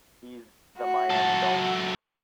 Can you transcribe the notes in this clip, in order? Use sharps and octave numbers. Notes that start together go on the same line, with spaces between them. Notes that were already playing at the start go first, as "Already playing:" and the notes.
F#4
F#2 A4